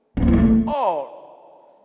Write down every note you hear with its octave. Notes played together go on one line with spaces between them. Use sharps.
C#4
C4
E4
A3